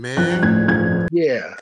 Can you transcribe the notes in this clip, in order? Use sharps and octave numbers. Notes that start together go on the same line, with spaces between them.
F3 F#6
A2 G#6
F3 G#6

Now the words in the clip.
man. yeah,